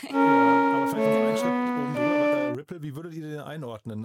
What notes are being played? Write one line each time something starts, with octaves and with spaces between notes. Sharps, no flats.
C#4 A#4
A3 C#5
B3
D4 D5